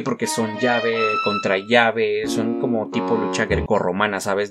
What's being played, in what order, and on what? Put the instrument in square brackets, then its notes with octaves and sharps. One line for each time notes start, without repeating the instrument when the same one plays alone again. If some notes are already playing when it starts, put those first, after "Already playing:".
[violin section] D#4
D#5
E6
[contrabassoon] A#2 [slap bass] C#4
[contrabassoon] F#2
[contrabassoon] G#1 [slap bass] D#2 D3 B3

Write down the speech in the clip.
Porque son llave contra llave, son como tipo lucha grecorromana, ¿sabes?